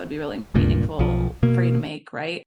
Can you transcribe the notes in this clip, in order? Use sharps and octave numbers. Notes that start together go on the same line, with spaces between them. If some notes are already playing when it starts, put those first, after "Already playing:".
D1 C#2 G2 A#2
B1 F3
B2 A#3